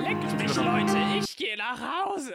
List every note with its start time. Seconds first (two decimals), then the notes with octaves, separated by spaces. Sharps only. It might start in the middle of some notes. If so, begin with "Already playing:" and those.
Already playing: D#3 F4
0.08 G#2
0.24 D#3 D#4
0.40 G#2
0.56 D#3 F4
0.71 G#2
0.86 D#3 G4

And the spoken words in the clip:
Leckt mich, Leute, ich gehe nach Hause.